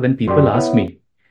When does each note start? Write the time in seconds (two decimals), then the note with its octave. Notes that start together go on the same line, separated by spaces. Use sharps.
0.28 F#2 G4 D5 C6
0.54 B3 E4 C#5 E5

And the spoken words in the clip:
when people ask me